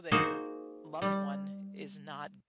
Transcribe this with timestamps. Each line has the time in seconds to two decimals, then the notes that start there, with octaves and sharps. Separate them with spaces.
0.12 A#3 D#4 F#4 G#4 C5
1.02 G3